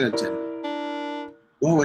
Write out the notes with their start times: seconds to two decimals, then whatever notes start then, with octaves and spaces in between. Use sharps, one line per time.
0.13 E4 A#4 D5
0.64 D4